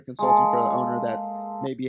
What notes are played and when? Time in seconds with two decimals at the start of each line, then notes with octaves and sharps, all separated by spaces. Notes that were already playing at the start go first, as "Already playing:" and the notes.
0.19 G#3 A#3 A4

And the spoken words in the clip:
consulting for an owner that maybe